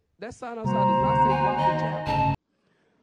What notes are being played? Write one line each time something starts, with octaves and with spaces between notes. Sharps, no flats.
C3 G3 A#3 F#4 C5 A#5
D2 A#3 B3
G#5
D#3 D#5
G1 A2 C#3 A5